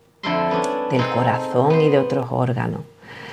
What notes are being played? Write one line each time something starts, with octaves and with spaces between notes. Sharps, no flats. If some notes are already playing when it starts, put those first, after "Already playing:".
F2 D3 E4 A4 E5 C6
G3 B3 C#4 D4
C4 D#4 G#4 A4
B3 C5